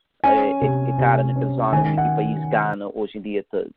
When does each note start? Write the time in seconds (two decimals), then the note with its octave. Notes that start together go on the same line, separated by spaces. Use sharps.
0.24 C#4 G#5
0.61 C3
0.98 C3
1.36 C#4
1.72 D#3 G#5
1.98 F#5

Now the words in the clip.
é, é, é cara naquela zona onde que o país Ghana hoje em dia te,